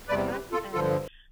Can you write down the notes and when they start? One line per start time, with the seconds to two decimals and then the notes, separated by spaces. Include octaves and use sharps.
0.08 E2 C3 G3 B4 D5
0.30 G4 B4
0.52 F4 A4
0.73 G2 D3 F3 F4 A4